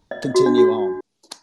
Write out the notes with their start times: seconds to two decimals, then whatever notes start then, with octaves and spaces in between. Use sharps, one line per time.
0.11 D#5
0.23 D#5
0.35 F#4
0.46 D4
0.58 F#4